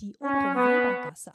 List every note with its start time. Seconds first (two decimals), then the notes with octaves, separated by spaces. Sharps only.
0.23 C#4
0.55 B3